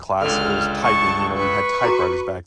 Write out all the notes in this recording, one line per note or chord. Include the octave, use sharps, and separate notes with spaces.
C#2 D3 A4 F6
A5 C#6
B4 C#6
F#4 A#5 D6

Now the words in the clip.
class. It was typing, you know, we had typewriters back